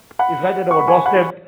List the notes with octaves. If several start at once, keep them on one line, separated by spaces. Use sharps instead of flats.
F#5 B5
C#6
B5
G#5 C#6
F#5 B5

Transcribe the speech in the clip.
is right at our doorstep.